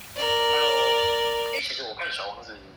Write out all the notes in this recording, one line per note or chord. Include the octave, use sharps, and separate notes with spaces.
A#4 D5